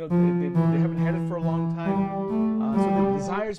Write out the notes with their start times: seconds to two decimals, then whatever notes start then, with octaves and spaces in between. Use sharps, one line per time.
0.11 F3
0.55 E3
0.98 E3
1.42 E3
1.86 G3
2.30 A3
2.74 G3